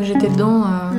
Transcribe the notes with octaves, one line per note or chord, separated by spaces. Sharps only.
C#4
G#3
C#3